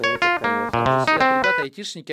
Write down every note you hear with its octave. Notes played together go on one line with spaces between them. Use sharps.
C#5
F4
A#3
A#2
C3
D#4
C4
B4